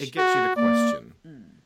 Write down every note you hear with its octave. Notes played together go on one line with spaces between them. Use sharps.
F#4
A#3 D5